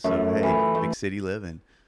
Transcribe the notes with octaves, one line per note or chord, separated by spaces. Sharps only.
F#2 A3
E3
A3